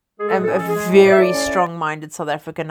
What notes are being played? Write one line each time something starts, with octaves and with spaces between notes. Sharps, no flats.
G#3 G#4
A4
A2 G#4
A4
C#4 G#4
G#3 A4
G#4
G#3
A2
A2 D5
E5
A2 D5
C#4
A2